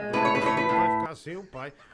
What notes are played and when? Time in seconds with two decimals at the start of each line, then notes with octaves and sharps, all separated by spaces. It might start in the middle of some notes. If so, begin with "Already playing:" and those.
Already playing: G#3
0.13 A2 B4
0.25 C#5
0.35 B4
0.42 A2 C#5
0.57 B4
0.69 A2